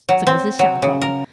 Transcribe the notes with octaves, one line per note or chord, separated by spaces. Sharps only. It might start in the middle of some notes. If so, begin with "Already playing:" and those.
F#3
C4
F#3
C#3
A#4